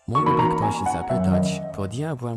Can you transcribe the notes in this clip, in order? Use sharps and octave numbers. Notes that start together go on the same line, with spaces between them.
E3 A#3 D#4 F#4 A#4 C#6
B5
A#5
G#5
F#5
F#2 D#3 F#3 E5
D#5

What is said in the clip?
Mógłby ktoś zapytać, po diabła